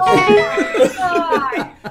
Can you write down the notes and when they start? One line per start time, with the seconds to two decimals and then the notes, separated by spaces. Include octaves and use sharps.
0.07 A#4
0.17 F#4
0.27 G#4
0.37 E5